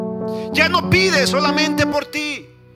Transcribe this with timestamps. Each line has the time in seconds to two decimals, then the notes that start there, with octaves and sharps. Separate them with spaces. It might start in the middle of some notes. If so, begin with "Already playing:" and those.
Already playing: F#3 A3
0.21 A3
0.52 F#2
0.83 F#3
1.15 F#3
1.47 D4
1.77 D4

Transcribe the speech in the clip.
Ya no pide solamente por ti.